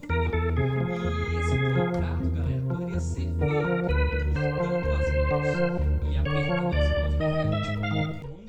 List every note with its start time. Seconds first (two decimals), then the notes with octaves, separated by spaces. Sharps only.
0.09 E2 A#4
0.33 E2 A4
0.57 C3 G#4
0.80 F3
1.05 E2
1.28 E2
1.52 C3
1.75 F3
1.99 E2
2.23 E2
2.46 C3
2.70 F3
2.94 E2
3.17 E2
3.41 D3 A#4
3.51 A4
3.60 F3 A#4
3.89 D2 B4
4.12 D2
4.36 D3 C5
4.60 F3
4.84 D2
5.07 D2
5.31 D3
5.55 F3
5.78 D2
6.02 D2
6.25 D3 C#5
6.49 F3
6.72 D2 D5
6.97 D2
7.20 D#3 D#5
7.44 G#2
7.52 E5
7.68 G#2
7.83 F5
7.91 D#3